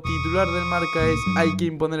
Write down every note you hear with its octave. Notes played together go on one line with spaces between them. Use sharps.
E1 C#6 D#6
C2 A2 A#3
G2 F#3